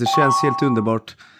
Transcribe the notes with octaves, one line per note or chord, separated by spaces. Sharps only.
G5
C#6
A#5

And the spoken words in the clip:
Det känns helt underbart.